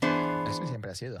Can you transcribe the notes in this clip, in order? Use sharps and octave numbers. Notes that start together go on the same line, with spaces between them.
E3 B3 D4 G#4 C5